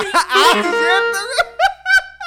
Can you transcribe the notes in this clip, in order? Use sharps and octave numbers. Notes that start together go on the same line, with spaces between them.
G4
A#4
G#3
F4
A#4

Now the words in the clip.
Ah, sí, cierto, güey.